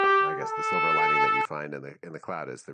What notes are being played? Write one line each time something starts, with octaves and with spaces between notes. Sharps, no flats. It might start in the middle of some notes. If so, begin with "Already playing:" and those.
Already playing: G4
A4